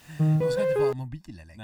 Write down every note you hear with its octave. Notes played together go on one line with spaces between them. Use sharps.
D#3
B4
C5
G#4